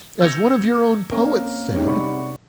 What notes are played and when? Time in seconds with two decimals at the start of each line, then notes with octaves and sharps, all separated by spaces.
0.21 E6 G6 G#6 A#6 C#7 F7
1.11 F2 A#3 C#4 A#4
1.73 G3 G#3 C#4 D#4 E4 G4
1.86 C3 D5 F#5 B5 C#6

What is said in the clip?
as one of your own poets said,